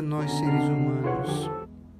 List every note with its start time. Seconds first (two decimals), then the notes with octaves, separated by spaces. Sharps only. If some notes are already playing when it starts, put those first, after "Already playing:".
0.18 B2 D3 C#4 A#5
0.44 B2 D3 C4 D4 F6 C7
1.03 E4 F4 G#4 B4 C#5 F#5
1.25 D3 F3 G4
1.43 A4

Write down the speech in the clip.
nós seres humanos.